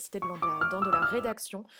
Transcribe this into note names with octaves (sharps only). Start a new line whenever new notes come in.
C#6
D6
F6
E6
E6
F6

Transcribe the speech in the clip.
c'était dans, dans de la rédaction,